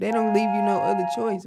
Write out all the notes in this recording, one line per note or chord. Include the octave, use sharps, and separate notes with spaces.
F5 G#5 A#5